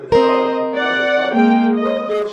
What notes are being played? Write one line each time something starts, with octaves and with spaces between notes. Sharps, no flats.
C4 A#4 C5 D#5
D5 F#5
G#3 A#3 G5
D#5